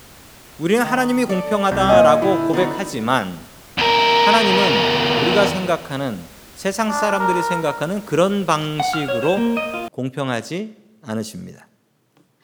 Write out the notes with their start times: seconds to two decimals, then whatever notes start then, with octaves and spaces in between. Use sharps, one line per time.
0.83 D#3
1.29 A4 D5
1.71 C2 G3 G6
1.89 A#2 D#5 G#5
2.22 D3 E4
2.53 D3 B3 D#4 F#4 B4
3.78 E2 A#4
6.88 D4
7.20 A#4
8.80 F#5
8.93 F6
9.08 C#5
9.23 C5
9.37 A#3
9.57 D#5
9.74 F4